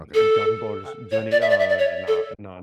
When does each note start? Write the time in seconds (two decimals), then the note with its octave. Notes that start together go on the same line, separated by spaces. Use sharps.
0.14 A4
1.11 C#5
1.32 D5
1.41 E5
1.50 D5
1.60 E5
1.69 D5
1.79 C#5
2.08 A4